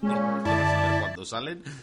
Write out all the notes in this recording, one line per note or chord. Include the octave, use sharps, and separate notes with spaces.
A#2 G#3 C#4
F#2 D3 E4 D5 A5